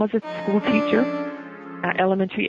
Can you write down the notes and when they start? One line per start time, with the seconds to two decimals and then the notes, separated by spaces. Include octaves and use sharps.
0.23 F3 G#3 C#4 D#4 F4 A4
0.62 D4